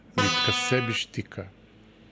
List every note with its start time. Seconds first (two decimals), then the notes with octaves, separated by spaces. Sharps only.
0.18 B3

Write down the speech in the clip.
מתכסה בשתיקה.